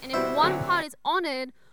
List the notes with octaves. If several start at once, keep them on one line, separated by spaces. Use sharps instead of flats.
B2 G3 C4 E4 F#4 C5
D2 D3 F#3 C4 F#4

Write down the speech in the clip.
And if one part is honored,